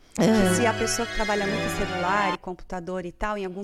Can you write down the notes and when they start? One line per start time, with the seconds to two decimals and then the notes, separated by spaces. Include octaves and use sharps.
0.17 G#2 F#4 E5 F#6 G#6
0.62 E6 F#6 G6 B6 C#7 D#7
0.92 G#6 A#6 C7
1.30 F#2 E3 G4 D5 A6 D#7
1.62 F#5 F6
1.94 D#4 A5 C6